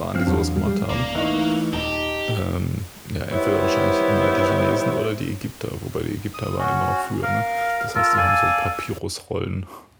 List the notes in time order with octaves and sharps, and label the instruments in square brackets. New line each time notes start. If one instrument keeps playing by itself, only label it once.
[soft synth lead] F3 [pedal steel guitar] C4 F5
[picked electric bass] E2 D4 [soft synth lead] F#3 [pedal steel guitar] F5
[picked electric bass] D1 [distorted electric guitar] A#3 [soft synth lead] D5
[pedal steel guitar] E3 A3 C#6 [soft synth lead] D#4
[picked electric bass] D#1 [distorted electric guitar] G4 [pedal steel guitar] D#5 A5 A#5
[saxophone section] D#3 G3 B3 E4 C5 C#5
[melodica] D#6
C#4 F#4
A#4 F5
F4 A4 A#4
A4 D5 F5 G#5